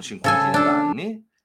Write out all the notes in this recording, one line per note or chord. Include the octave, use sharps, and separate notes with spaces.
C#3 A4 G#5
D4 A4